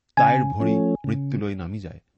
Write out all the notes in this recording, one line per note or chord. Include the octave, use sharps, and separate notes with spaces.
C#3 G#5
F3 A3 C#4
C#3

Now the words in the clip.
তাইৰ ভৰি মৃত্যুলৈ নামি যায়।